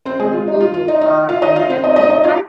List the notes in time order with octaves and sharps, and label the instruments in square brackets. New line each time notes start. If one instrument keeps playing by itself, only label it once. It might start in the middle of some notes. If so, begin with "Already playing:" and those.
[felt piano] C4 C5
G#3 G#4
F4
D#4
F4
F4
D#4
D#4
F4 F5
D#4 D#5
F4 F5
C4 C5
D#4 D#5
D#4 D#5
D#4 D#5
F4 F5